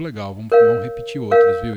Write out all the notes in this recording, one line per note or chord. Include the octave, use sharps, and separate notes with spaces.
A#4 C#5 F5
A#4 C#5 F5